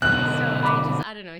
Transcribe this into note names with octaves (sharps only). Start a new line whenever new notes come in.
B2 D3 F#3 F#6
B5 D6